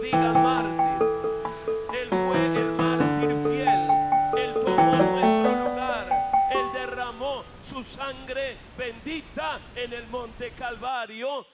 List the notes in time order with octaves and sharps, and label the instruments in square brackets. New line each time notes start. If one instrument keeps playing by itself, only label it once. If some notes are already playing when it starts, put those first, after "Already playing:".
Already playing: [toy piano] A4
[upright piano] E3 [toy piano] G5
[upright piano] E3 [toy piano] G5
[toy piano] B5
G5
A4
A4
B5
A4
B5
[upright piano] F#3 [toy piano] B5
[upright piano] E3 [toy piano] B5
[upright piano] E3 [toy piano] A4
[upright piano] E3 [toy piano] B5
[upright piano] D3 [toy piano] B5
[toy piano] A4
A4
G5
G5
G5
A4
A4
[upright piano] F#3
[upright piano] E3 [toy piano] G5
[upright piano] E3
[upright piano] F#3 [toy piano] D5
[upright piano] A3 [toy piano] G5
[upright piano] B3 [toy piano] D5
[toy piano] D5
D5
G5
G5
G4